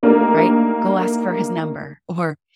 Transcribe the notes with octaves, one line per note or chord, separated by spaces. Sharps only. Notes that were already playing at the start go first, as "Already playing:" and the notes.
A3 A#3 D4 D#4 G4 A#4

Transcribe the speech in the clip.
right? Go ask for his number or